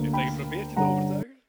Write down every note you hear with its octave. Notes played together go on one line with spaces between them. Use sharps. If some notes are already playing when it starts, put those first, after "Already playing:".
Already playing: D2 D3 A#3
G5 B5
G2 D3 G3 C#4 F#5 A#5